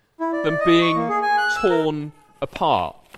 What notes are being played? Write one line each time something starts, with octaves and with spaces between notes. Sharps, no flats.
E4
D5
D5
D#5
C#6
A#3
G#4
G#5
F#6
E6
A#4